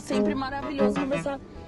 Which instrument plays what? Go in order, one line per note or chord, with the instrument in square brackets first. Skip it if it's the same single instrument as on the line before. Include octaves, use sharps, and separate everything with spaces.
[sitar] A#2 [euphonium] G#3
[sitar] B2
[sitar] C#3 [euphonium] G#3
[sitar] F#2 F#3
E3